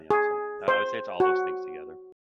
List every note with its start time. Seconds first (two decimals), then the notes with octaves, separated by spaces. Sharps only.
0.10 G#4
0.68 C5
1.20 F#4